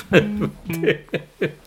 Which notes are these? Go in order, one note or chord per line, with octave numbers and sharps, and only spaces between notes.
G3
G#3
E3